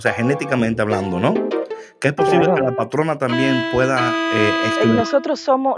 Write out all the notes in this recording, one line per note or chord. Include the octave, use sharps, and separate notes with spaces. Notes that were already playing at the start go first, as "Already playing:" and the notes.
B4 F5 G5 G#5 C#6 D6
D2 A#2
F#4 A#4 F5 A5
A3 B3 C4 D#4 G4 G#4
E4 F#4 A#4 C5 D5 D#5
A4
G4
E4
E4 D#6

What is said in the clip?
sea, genéticamente hablando, ¿no? Que es posible que la patrona también pueda eh, nosotros somos